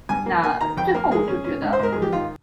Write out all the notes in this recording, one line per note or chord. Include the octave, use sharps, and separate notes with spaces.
G2 G#5
A#3
A#3 G#5
D#3 A#5
F2 G5
A#3 A#4
G#3 G#4
C#4
C#4
G#2
C5
G#2 A#4
G#2 G#4
G4
D#3 F4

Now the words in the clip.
那最后我就觉得，嗯，